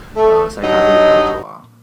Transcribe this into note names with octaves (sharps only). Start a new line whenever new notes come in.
A3
G2 F#3 D#4 F#4 D#5